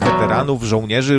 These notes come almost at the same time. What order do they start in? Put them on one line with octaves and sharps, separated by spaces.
G2 F#3 E2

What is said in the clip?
weteranów, żołnierzy